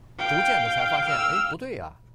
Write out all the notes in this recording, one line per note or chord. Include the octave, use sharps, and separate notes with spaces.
F5 G5
E6 F6